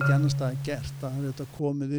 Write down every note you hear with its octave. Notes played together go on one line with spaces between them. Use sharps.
C#3